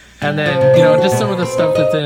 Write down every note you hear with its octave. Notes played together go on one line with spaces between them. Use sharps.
G3
F3
C3
D4
F#4
B2
C4
D#4
D#5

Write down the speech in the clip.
And then, you know, it, just some of the stuff that's in